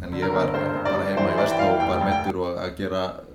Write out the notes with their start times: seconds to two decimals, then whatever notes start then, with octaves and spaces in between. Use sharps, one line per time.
0.12 D3
0.22 A#4
0.33 G1
0.54 G2 C5
0.75 G2
0.85 D5
0.96 G3
1.17 E3 C5
1.38 E3 D5
1.51 G5
1.58 G3 F5
1.80 F1 G5
2.01 F1
2.11 G5